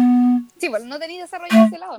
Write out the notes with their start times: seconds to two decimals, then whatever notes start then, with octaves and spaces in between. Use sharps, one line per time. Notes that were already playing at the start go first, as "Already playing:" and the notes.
Already playing: B3
1.51 A3